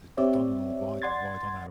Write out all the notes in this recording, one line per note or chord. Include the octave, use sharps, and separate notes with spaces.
C4 G4 C#5 D5 E5
D5 F#5 C6 G#6 A6